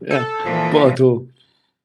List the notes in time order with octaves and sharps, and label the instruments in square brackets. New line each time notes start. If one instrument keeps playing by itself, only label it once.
[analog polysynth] A4
[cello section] A#2 E3 [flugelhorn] F3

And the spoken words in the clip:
ja, Porto.